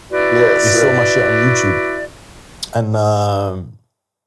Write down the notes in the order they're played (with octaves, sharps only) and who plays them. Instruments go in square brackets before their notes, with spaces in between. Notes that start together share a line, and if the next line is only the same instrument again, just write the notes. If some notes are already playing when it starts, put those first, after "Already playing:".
[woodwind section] E4 F#4 B4 D5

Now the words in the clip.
Yes, You saw my shit on YouTube, and um,